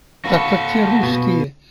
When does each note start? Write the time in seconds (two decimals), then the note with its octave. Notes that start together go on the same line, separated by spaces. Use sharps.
0.25 F#4 A4 F5 B5
1.03 B2